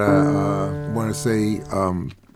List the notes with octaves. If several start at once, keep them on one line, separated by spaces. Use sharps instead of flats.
D3